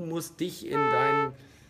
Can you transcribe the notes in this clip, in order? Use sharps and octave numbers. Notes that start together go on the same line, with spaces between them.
A4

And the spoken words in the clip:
musst dich in deinem,